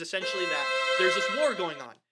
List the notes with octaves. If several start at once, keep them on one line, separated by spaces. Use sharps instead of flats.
C5 E5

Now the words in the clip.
essentially that there's this war going on.